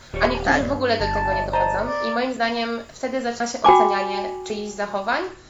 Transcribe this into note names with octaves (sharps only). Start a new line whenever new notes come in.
D#1 G3 C#5
G2
G1 A5
C5 D#5 A5 A#5
D5
F#4 G5 G#5 D6